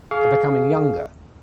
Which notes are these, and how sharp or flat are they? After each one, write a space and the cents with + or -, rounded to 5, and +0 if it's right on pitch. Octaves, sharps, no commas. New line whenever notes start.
G#4 +30 F5 +0 C#6 +45